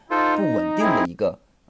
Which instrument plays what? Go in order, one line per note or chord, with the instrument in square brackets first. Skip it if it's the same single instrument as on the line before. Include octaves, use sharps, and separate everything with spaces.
[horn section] D#4 [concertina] F4 A4 C5
[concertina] C4 E4 G#4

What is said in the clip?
不稳定的一个